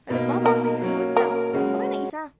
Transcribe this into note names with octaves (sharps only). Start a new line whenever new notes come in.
B2 A#3 D#4
A#4
F#3 A#3 C#4
A#4
C#3 G#3 C#4 F#4